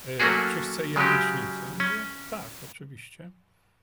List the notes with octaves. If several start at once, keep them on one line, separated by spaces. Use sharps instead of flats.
F#3 A3 A#3 C#4 F#4 G#4
C#3 F#3 G#3 C#4 G4
C#4